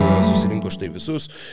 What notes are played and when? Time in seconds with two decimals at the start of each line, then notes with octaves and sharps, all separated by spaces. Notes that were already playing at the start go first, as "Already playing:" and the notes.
Already playing: F#2 E3 G3
0.18 A3